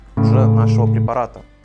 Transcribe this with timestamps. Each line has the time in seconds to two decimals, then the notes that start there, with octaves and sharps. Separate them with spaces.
0.17 A2 C#3